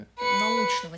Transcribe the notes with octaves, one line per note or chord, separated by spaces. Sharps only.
B4 C#7